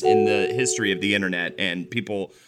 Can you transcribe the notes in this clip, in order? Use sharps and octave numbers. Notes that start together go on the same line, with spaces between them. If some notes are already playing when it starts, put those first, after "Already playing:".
F#4 A4 F#5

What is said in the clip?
in the history of the internet and people